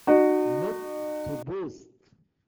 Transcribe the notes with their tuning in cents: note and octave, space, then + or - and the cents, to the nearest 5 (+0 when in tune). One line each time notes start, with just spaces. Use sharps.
D#4 -40 F#4 +0